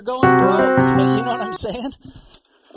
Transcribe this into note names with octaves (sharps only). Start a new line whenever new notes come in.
C3 F#4
G3
C4
C3
C3